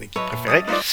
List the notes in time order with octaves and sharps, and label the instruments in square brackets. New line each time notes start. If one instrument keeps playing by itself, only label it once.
[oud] F#3 D#4 [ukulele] B4 [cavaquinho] C#5 E5 A5
[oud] A#2
[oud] G3 F#4 D#5 [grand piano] D#6 A6 D#7
[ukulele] D#4 F4 D5 [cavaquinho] B4 C5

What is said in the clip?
équipe préférée.